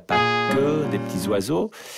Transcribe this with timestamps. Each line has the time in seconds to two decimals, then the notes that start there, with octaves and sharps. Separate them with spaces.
0.12 A#2 G#4
0.48 G3 C#4
0.85 A#2
1.21 G3